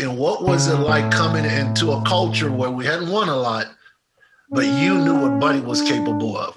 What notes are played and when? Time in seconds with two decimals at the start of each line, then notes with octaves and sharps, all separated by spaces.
0.47 C#3
0.88 A2
4.51 C#4
5.69 D4